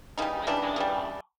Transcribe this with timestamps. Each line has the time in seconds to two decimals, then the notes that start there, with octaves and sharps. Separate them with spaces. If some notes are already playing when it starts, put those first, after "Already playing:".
0.18 C#3 E3 G3 D#4
0.47 C#3 E3 G3 D4
0.76 C#3 E3 G3